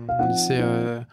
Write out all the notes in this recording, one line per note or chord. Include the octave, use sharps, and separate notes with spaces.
F5
F3 C4 D#4 F#5
F3 C4 D#4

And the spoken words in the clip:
on essaie